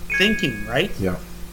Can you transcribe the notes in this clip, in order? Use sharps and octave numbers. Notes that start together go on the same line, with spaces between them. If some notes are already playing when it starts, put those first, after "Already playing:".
G#6 C#7 D#7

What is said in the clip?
thinking, right? Yeah.